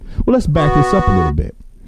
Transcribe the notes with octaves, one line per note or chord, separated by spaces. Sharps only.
B3 F#4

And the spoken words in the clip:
Well, let's back this up a little bit.